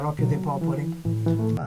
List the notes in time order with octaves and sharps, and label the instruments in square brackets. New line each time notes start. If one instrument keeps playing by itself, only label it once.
[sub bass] B2 [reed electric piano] F#3
[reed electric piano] E3
[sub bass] A2 [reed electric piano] E3
[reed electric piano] E3
A3